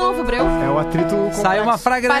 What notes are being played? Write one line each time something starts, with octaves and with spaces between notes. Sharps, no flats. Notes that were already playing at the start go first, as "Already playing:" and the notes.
Already playing: B3 B4
E3 E4
E3 E4